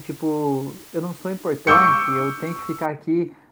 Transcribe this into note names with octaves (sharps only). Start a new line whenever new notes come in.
C#6 D6 E6 G6 C#7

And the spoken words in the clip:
Tipo, eu não sou importante, eu tenho que ficar aqui